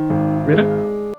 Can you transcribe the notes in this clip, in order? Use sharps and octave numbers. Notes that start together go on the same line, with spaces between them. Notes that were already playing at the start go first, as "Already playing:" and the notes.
Already playing: D#3
G#1
G#3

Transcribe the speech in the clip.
Mira.